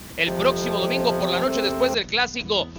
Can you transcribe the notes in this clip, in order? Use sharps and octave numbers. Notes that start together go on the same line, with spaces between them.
F2 C3 F3
C2 C3 A3 C4